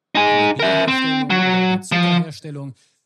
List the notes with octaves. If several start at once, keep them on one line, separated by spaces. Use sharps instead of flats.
D#4 G#4
A#4 E5
C4
F#3
F3